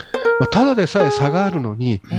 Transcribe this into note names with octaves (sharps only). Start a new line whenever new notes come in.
C5
A#4
G#4